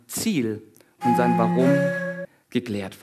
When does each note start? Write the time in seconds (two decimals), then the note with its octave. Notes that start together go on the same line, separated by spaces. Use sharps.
1.03 F3 G#5
1.61 C#5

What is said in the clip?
Ziel und sein Warum geklärt